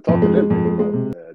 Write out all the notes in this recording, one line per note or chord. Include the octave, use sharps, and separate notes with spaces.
F2
G#3
G#3
F2
G#3
G#3
C3